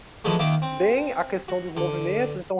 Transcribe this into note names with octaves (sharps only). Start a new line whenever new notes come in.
E3 F3 G#3 A3
D#3 A#3 E5 D6
C4
F#4
D3